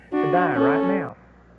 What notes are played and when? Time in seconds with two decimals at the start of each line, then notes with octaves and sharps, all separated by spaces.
0.13 D4 F#4
0.53 C#4 A4